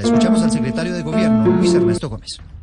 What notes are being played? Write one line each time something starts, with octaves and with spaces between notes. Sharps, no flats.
A#3
A3
A3
F#3
F3